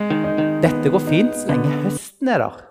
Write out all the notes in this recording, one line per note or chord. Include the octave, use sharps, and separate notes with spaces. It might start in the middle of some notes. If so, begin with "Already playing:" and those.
Already playing: G#3
D#3
D#4
D#3
B3
D#4
D3 B3